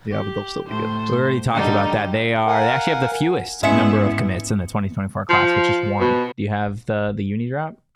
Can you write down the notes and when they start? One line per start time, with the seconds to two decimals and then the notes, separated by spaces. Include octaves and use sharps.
0.11 G4
0.68 A2 C5
1.53 D3 G3 D#4
2.47 A#4 F5 F#5 G#5
3.63 G#2 G#3 B3 C#4 E4 E5 C#7
5.30 F3
6.00 B2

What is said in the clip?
Yeah, but they'll still be good next year. We already talked about that. They are they actually have the fewest number of commits in the 2024 class, which is one. Do you have the the uni drop?